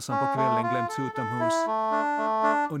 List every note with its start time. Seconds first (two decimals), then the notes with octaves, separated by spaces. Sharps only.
0.11 C#4
0.37 A3
0.63 F4
0.88 A4
1.14 A4
1.40 E4
1.67 A3
1.92 D4
2.17 A3
2.43 D4